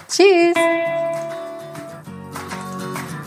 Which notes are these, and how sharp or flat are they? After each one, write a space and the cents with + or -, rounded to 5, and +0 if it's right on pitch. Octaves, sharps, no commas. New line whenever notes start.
E4 +20